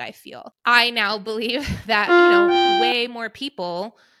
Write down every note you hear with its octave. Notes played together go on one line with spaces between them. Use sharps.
F4
G5